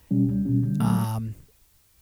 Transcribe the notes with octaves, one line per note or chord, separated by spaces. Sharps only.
B2 G3 C#4
C#2
B2 G3 C#4
D3
F#3 A3